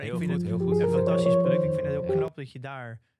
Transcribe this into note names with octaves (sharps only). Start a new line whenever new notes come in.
F3
G2
F3
G4
G2 G#4
F3 A#4
C5
F3 C#5
F3 C#5
D#3 C5
F2
F2
F2
G4